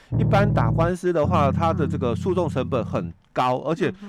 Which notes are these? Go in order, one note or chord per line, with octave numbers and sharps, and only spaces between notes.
A#1 A#2 D3 D#3
F#2 B2 E3 G3